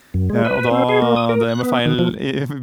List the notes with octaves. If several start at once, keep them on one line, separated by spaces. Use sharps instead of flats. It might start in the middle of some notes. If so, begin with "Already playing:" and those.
F#2
G#3
B4
C4
G#4
A#3
D#6
A#4
F#6
B3
D#3
F3